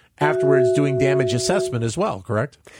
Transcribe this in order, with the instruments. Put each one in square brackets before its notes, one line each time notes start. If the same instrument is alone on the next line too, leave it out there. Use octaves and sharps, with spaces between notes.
[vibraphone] F#4 E5